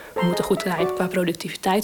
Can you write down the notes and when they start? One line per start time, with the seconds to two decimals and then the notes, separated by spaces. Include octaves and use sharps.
0.16 A4 C5 A#5 C6
0.33 G#4 D#5
0.57 E5
0.78 F#4 D5 D6